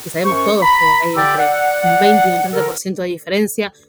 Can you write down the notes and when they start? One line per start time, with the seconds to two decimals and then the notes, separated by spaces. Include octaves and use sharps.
0.25 F#2 C5 C#6
0.62 A#5 B5
1.16 D3 G4 D5 G5 E6
1.38 D5 F#5
2.53 D3 A4 A#4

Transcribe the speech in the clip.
que sabemos todos que hay entre un 20 y un 30% de diferencia